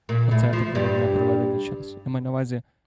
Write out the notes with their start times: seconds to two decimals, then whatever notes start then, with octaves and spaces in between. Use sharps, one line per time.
0.09 A#2 A#3
0.31 A2 A3
0.53 F3
0.75 G2 G3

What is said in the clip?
оце таке нудне проведення часу. Я маю на увазі,